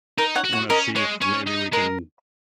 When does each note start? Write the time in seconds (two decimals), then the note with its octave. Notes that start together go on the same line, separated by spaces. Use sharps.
0.18 D#4 A#4
0.35 C#5 F#5
0.44 F#4
0.53 C#5 F#5
0.70 C#4 A#4 D#5
0.96 G#3 C#5
1.22 C#4 C#5
1.47 D#4
1.73 G#3 A#4